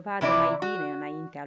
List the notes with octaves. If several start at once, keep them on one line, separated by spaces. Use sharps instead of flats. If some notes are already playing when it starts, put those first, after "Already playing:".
C3 E3 E4 D5
F#4